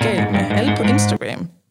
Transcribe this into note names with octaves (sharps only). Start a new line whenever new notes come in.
A#2
G#2
G2
G#2
G#2
G#2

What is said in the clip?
galt med. Alle på Instagram,